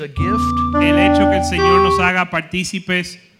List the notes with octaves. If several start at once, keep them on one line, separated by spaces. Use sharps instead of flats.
E2 C#3 B3 D6
D4
G5
G4 C#6